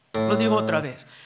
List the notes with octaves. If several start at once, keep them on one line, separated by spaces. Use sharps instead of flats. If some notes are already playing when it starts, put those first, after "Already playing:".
A2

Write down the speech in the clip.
Lo digo otra vez.